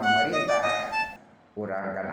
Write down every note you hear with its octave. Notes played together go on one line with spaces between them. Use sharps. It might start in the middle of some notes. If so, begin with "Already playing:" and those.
F#5
D#5
D5
D#5
A5